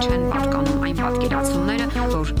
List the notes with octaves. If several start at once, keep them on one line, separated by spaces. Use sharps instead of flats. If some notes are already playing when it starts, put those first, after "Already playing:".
Already playing: B3
C#4
B3
C#4
B3